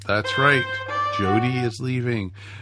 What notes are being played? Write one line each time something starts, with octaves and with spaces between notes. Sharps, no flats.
C5
D5
F#4